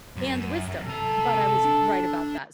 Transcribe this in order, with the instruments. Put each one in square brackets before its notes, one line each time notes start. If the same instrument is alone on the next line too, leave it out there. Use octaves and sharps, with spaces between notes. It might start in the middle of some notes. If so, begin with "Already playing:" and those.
[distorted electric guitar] F#2
[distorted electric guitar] C3 A#5 [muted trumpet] A4
[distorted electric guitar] D4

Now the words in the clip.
oh. and wisdom, but I was right about that.